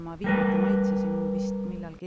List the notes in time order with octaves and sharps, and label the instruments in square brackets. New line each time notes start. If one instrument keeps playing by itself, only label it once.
[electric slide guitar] G3 A#4 B4